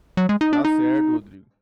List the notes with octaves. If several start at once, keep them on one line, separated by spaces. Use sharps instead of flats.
F#3
G#3
D#4
D4
D#4